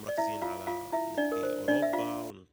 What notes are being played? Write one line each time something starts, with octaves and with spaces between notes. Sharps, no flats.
D5
E4 E5
F4 F5
F4 F5
E4 E5
D4 D5
A#4
C5
D4 D5
E5
F4 F5